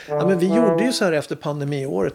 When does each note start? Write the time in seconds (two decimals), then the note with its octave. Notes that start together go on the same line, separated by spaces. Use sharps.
0.09 D3
0.48 E3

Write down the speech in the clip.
Ja, men vi gjorde ju så här efter pandemiåret.